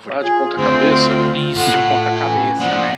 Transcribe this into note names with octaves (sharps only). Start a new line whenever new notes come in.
F4 G#4
D2 C4
A2 F#5
E3 C#4
A#2 F3 D5 F#5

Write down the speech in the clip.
Árvore. Ah, de ponta cabeça? Isso. De ponta cabeça, né?